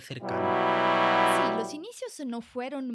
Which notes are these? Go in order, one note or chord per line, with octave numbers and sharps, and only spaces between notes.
B2 F#3 G3 E4